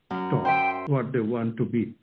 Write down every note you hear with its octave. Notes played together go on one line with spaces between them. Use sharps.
F#2
C5 E5 G5